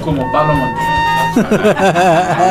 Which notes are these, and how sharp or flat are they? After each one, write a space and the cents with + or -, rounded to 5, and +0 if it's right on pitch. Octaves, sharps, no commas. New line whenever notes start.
A#5 -45
A#5 -20